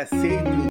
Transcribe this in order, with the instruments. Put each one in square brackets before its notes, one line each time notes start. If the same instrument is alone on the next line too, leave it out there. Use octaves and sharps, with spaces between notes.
[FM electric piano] F2 F3 [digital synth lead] C#4
[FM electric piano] D#2 D#3 [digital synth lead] D#4
[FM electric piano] F3
[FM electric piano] D#3 [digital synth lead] C#4